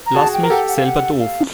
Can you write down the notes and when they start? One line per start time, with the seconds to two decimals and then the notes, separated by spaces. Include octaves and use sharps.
0.06 A#5
0.15 F#4 G#4 A5
0.33 G5
0.43 A#4
0.50 G4 A4 F#5
0.68 F#5
0.76 F5
0.86 F#5
1.19 F5